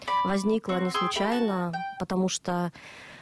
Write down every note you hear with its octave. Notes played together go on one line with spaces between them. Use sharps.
D5 B5
C4 F#4
G#4 G5 C6 E6
A3 G4 B5
F#4 A5
G5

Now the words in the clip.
возникла не случайно, потому что,